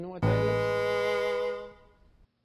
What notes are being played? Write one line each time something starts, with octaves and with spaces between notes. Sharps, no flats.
A1 G#3 B4